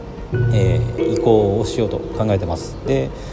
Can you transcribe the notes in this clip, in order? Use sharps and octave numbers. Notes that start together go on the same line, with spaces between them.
G1 A#2 F#4 F#6
E4 F4 G4 A#4 B4